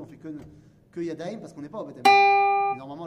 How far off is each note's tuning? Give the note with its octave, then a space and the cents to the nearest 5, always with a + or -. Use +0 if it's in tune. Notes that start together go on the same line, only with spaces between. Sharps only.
G4 +30